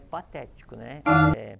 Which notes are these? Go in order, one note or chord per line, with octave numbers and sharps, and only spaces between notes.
F2 D#3 D4 D#4 F5